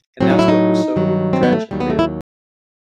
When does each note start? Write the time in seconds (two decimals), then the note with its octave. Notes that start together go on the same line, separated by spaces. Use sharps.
0.21 A2 F#3 C4
0.30 D#4
0.39 E4
0.48 D#4
0.96 G2 D#3 F#3
1.33 C4
1.43 B3
1.53 A3
1.71 D#2 D#3 F#3 G3
1.80 B3
1.90 A3
1.99 E4